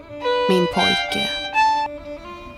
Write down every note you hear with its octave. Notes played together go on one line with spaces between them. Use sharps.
B4
F5 G5
G5
A5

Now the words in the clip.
min pojke.